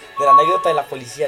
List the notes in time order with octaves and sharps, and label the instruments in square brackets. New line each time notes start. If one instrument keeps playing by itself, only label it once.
[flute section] C#6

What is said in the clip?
de la anécdota de la policía.